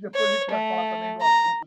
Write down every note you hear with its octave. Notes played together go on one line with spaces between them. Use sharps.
C#5
A3
A#5